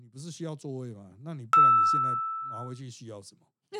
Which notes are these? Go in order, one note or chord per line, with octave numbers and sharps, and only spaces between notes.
E6